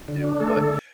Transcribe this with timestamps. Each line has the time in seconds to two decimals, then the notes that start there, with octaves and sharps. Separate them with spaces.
0.08 D3
0.24 D4
0.40 A3 A4
0.57 D3